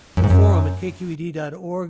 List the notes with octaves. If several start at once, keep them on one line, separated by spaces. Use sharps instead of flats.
F#2
G#2
F#2